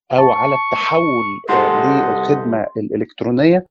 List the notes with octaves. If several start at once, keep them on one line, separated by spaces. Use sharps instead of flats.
A5 C#6
C2 G4 A4 D#5 F#5 C6